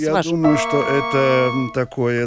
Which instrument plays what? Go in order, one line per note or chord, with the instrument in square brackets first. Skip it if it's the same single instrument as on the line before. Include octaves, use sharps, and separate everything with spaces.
[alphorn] A#3 [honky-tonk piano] E5 [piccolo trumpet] C#6